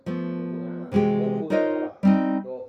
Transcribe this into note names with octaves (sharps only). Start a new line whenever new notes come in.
F3 A3 B3
C3 E3 G#3 F#4 G4
D#4 F4 A#4 C5 C#5 D#5
G3 C4 D#4